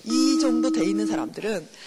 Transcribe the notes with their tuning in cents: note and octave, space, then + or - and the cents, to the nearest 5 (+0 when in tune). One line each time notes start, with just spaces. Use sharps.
D#4 +40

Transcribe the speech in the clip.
이 정도 돼 있는 사람들은